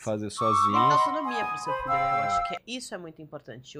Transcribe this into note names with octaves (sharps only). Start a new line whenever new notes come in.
C#6 D6 E6
D#5 F#5 B5 C6
G#5 D#6
C5 B5
F5 G5 E6